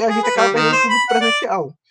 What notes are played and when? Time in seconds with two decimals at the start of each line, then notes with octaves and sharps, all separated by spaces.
0.08 G#4
0.23 B4
0.37 G3
0.54 D#3
0.72 C5
0.90 B5
1.09 F#5
1.21 D5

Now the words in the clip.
a gente acaba perdendo público presencial.